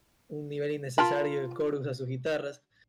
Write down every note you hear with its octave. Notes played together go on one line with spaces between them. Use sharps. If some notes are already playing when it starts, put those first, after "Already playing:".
F4 A#4 A5 B5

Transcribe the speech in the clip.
un nivel innecesario de chorus a sus guitarras,